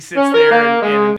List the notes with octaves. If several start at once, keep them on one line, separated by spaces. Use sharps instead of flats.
C#4
A#4
A#3
G#3